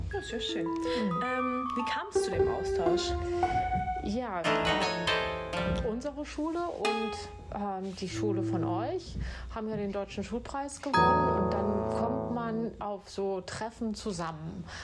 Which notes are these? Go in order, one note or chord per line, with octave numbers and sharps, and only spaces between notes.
G#6
A4
E4
B5
B4
B6
D#6
D7
D6
D#6
C#6
A5
G4
G4
F4
F#5
E3 A3 D4 D#4 F4
D#4 F#4 B4
A4 C#5 G#5
E3 G4 A4 C5 C#5 D#5
F3 G3
G#4
A2
E2 A2 F#3 A#5 D#6 G#6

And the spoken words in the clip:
Das ist ja schön. Ähm, wie kam es zu dem Austausch? Ja, ähm, unsere Schule und ähm, die Schule von euch haben ja den Deutschen Schulpreis gewonnen und dann kommt man auf so Treffen zusammen.